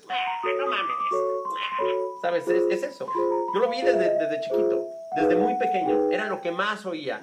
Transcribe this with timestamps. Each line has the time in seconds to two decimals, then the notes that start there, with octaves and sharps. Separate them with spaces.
0.10 F#5
0.27 A#5
0.43 F#4 A4 C#5 D#6
0.66 D#6
0.77 D6
0.89 D#6
1.00 D6
1.11 F#4 A4 C#5 C#6
1.45 C6
1.72 C6
1.79 F#4 A4 C#5 B5
2.47 F4 G#4 C5
3.08 C6
3.14 F4 G#4 C5 B5
3.31 A#5
3.48 B5
3.65 F5
3.82 F4 G#4 C5 F5
3.93 E5
4.05 D#5
4.16 E5
4.50 F4 G#4 C5
5.12 F#5
5.18 D#4 G#4 B4 F5
5.40 F#5
5.62 F#5
5.85 D#4 G#4 B4 G5